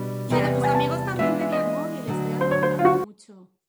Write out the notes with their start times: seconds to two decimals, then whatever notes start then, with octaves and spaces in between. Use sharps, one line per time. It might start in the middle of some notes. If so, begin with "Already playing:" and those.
Already playing: B2 G3 D4
0.30 E2 C3 E3 G3 B3
0.64 G#5
0.75 A5
1.19 E3 G#3 B3 D4 F4 E5
1.41 E5
1.52 D#5
2.07 D2 D3 F#3
2.41 C5
2.51 C#5
2.63 C5
2.79 F4
2.85 F#4